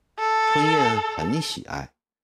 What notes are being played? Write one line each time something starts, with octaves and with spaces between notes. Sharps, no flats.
A4